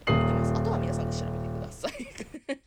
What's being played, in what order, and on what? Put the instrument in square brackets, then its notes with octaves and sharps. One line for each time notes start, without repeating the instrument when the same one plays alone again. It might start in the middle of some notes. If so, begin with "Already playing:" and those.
[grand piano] D#1 A#2 A#4 D#6 C7 F#7